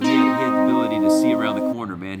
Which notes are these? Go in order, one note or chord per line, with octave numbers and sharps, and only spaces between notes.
C4 D#4